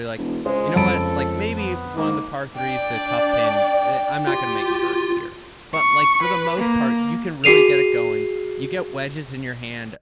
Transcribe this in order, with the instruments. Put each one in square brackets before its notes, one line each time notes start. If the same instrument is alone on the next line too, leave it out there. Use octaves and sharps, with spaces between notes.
[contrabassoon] E1
[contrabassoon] C#2 [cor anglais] G#3 [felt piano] C5
[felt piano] F2 B5 D7 [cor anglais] A4
[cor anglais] B3
[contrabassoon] G#2 [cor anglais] A#3
[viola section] D4 D5 [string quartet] G5
[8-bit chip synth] F4 [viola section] G4
[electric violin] C#6
B4
A#3
[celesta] F#4 G#4 C7 D#7 F7